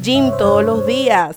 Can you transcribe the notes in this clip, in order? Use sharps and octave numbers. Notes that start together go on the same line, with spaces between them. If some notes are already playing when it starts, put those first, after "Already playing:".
Already playing: C3
G2 E5
C#5
C5
G2 C#5
G2